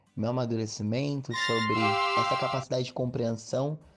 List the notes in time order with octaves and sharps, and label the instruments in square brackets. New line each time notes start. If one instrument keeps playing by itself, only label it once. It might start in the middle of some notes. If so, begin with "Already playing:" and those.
[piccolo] C6 [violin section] F6 A6 A#6
[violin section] G4 F5 E6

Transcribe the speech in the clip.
meu amadurecimento, sobre essa capacidade de compreensão